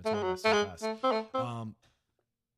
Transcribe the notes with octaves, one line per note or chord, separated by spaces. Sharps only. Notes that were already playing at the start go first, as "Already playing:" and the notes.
A3
G#3
F#3
A3
G#3
A3
C4
A3
C4